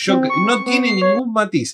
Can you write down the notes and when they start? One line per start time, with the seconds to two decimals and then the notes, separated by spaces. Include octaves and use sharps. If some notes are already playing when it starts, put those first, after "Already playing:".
0.08 C4
0.30 C#6
0.66 B3
0.86 C7
1.02 C#5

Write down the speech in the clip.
yo no tiene ningún matiz.